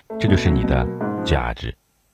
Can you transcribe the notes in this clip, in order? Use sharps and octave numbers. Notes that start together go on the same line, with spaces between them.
A3
B2
F#3
B2
A#3
G#2
F3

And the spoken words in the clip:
这就是你的价值。